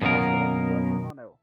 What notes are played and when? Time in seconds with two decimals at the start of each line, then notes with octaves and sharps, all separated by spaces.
0.02 F#2 B2 D#3 A#3 A#4